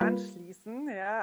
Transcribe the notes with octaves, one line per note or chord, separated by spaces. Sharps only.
G3 A#3 F4 B4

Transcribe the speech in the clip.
anschließen. Ja,